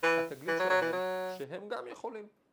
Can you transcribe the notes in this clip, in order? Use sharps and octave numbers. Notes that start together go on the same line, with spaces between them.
E3
E3
F#3
F#3
E3
F#3